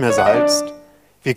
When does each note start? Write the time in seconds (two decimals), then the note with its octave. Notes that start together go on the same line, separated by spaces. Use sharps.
0.10 C#5
0.18 F#5
0.26 D#5
0.34 D4